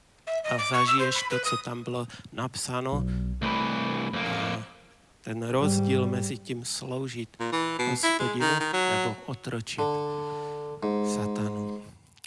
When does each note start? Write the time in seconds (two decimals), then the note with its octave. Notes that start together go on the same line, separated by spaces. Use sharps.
0.27 E5
0.44 D#5
0.58 D6
0.73 C#6
0.87 E6
0.99 C5
1.15 B5
1.31 B4
1.45 D#6
2.92 B1
3.42 C2 E3 A3 B5
4.13 F2 A#3
5.56 G#2 G3
7.40 A#2
7.52 E3
7.79 B2
8.04 E4
8.19 G#3
8.41 D#3
8.60 D#3
8.73 F#3
9.79 D3
10.83 G#2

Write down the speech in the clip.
a zažiješ to, co tam bylo napsáno a ten rozdíl mezi tím sloužit hospodinu nebo otročit satanu.